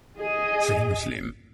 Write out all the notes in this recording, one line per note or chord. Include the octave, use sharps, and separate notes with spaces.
G#4 D#5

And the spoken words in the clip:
صحیح مسلم،